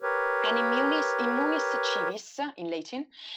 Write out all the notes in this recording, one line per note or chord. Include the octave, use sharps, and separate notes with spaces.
G4 A#4 B4 C#5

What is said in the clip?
And immunis, immunis civis in Latin